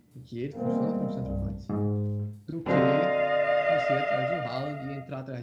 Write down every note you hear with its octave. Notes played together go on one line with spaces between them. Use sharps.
B2 E3 G3 G#3 A#3 C4
C2 G2
G#2
D3 F#3 C4 D5 D#5 F5